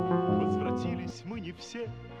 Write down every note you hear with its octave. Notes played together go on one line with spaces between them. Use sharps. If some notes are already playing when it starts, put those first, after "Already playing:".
Already playing: G#2 F3 F#4
F3
G#2
F#2
B3
F3